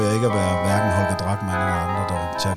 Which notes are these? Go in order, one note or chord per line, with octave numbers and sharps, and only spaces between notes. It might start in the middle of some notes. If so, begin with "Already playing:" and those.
Already playing: C4 C6 D6
G#3 B5 C#6
E4 G5 A5
G#4
C4 F#5 G#5
B5
G#5 A#5
A#5
G#3 A5 B5
G#5 A#5
E4 G5 A5